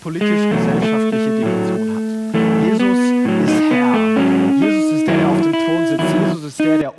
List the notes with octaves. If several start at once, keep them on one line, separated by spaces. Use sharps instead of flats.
G#3
E2 B2 F#3 A3
A3
A3
A2 F#3
F#2 E3 A3
B3
A2 F#3
D#4
B3
A3
G#2 F#3 C#4
D#4
F#2 D#3 F#3 E4
E4
E2 D#3 F#3 E4
D#4